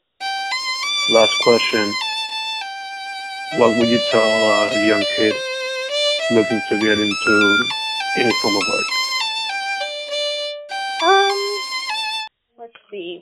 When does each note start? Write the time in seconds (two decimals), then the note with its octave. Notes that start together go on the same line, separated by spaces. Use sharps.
0.22 G5
0.52 C6
0.82 D6
1.42 C6
1.72 C6
2.01 A5
2.32 A5
2.62 G5
3.51 E5
3.81 D5
4.11 E5
4.71 E5
5.01 D5
5.31 C5
5.91 D5
6.21 E5
6.51 G5
6.81 D6
7.11 E6
7.41 D6
7.70 A5
8.00 G5
8.30 C6
8.61 E6
8.91 C6
9.20 A5
9.50 G5
9.81 D5
10.10 D5
10.71 G5
11.00 D6
11.30 C6
11.90 A5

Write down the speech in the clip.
Last question. What would you tell a young kid looking to get into any form of art? Um, let's see.